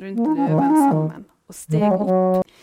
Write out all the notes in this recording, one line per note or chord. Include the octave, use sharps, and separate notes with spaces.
A#3
D#4
C#4
D#3
C#4
D#4
C#4
D#3
D#3
G#3
F#3
G#3
F#3